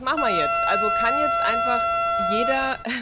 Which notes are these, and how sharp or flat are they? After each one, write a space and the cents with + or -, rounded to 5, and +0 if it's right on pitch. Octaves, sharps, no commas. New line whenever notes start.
E5 +45